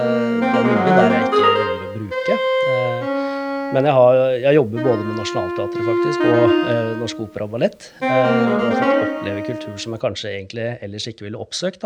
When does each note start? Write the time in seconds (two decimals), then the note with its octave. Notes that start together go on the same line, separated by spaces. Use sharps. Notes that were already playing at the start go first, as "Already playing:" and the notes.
Already playing: A#3
0.41 C4
0.53 A#3
0.64 G#3
0.76 F#3
0.86 F#3
0.98 A#3
1.09 C4
1.32 G#4
1.43 A#4
1.55 C5
2.11 C5
3.02 C#4
4.76 D#4
4.84 F4
5.74 F4
6.20 D#4
6.33 F4
6.47 D#4
8.02 C4
8.24 A#3
8.47 G#3
8.58 A#3
8.70 C4
8.82 C#4
8.92 D#4